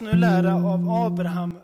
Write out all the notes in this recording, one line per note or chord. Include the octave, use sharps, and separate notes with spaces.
F3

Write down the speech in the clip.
nu lära av Abraham